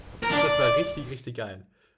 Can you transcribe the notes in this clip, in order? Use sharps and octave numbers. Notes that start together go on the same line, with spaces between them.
A#4
D4
D5